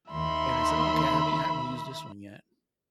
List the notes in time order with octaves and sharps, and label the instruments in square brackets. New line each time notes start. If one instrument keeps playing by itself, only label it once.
[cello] D#2 [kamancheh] D#4 C6 [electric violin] E5 B5